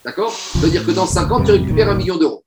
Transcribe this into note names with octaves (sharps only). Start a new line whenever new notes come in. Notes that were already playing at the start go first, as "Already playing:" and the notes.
F#1 D#2 C#3 F3
A2
F1 D2
A1 F2 C3 G3
F1 A#1 A#2 D#3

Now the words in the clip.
D'accord? C'est-à-dire que dans 5 ans, tu récupères un million d'euros.